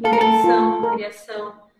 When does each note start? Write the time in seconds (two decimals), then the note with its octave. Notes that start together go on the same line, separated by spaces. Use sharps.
0.04 A4 F5
0.13 A#4
0.21 A4
0.44 F4
0.83 A#4